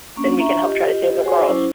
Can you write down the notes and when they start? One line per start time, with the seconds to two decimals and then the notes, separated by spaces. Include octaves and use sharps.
0.16 A#3 C#4 D4
0.39 D4 E5 A#5 C#6
0.60 F4 G4 D#5
1.23 F#4 G#4 C5 C#5 F#5 G#5
1.48 F#3 C#4 E4 C5 D6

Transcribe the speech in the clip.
then we can help try to save the corals.